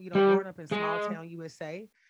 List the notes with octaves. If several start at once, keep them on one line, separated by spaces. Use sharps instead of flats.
G3
G#3